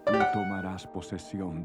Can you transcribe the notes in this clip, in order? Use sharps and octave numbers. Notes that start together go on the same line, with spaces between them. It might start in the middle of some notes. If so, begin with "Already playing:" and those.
D5
G4
F#5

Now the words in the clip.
tú tomarás posesión